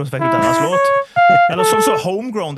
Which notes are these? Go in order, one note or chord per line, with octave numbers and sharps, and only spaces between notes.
E4
C#5
F5
A4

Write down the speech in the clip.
det, så fikk du deres låt. Eller sånn som så Homegrown,